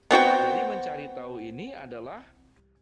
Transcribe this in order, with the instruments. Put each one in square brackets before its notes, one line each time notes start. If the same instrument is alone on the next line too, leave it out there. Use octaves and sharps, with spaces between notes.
[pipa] B3 C4 F#4 G5